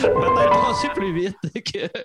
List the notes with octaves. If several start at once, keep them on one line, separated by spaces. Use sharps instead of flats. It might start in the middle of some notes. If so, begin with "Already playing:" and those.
B4
C6
C6
D5
B5